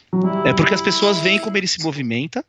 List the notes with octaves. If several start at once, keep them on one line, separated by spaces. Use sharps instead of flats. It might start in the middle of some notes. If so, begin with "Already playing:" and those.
F#3
G3 E4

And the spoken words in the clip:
É porque as pessoas veem como ele se movimenta,